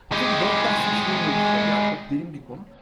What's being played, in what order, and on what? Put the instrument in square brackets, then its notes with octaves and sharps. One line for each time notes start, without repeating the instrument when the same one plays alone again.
[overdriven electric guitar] G#3 G4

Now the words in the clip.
Çünkü 4 dersi işleyemiyoruz konu. Yani çok derin bir konu.